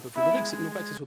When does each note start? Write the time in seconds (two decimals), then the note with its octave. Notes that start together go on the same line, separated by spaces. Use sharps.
0.15 B3 E4
0.34 G#3
0.53 G#3
0.72 G#3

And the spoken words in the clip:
peu folklorique. Non pas que ce soit